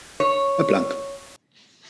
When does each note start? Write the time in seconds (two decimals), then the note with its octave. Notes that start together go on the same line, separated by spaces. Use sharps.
0.20 C#5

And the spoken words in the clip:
Herr Blank.